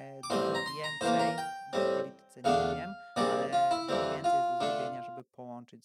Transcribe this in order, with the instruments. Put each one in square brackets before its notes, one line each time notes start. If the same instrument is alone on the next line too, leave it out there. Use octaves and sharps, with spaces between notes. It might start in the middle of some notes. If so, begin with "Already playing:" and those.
Already playing: [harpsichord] G5
D6
A1 A2 G3 C4 C6
A#5
C6
A#5
A2 E3 A#3 C5
A#4
G5
A2 G3 C4
E2 D3 A3 D4 F5
A#1 A#2 G3 C4 D5
F4
E4
F2 E3 G3 C4
F4
D3 A3 D4